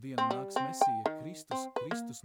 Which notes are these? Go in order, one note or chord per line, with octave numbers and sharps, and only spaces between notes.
C4
G3
C4
G5
D#3
C4
B4
A#3